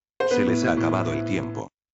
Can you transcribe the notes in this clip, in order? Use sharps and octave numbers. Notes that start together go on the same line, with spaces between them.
C5
B3 B4
A2
A2
A2
A2
A2